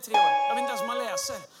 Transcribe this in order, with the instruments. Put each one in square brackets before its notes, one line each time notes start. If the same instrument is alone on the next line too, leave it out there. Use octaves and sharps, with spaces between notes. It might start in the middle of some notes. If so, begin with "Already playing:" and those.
[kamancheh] C#5 [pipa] G#5